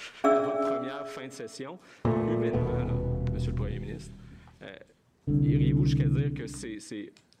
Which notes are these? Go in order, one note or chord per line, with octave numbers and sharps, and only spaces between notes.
C#4 D4 G#4 D5 E5 E6
A#2 A3
D#1 B2 B3
C2 D3